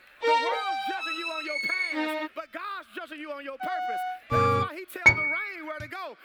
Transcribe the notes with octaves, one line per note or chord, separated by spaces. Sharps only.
A#4
G5
E6
C#7
D#4
F#5
G2 B2 C#4 A#4 D6
C#7